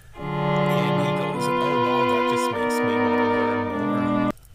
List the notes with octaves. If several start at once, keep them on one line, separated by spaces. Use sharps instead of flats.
D3 F#3 D4 F4 G#4
B3 F4 B4
B3 D#4 A#4 D5
B2 G#3 D4